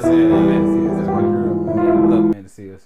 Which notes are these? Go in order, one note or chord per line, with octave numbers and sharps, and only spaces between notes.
E2 E4
E3 G3
E2
E3 G3
G4
G#2 F4
E3 G#3
G#2 E4
F4
E4
E3 G#3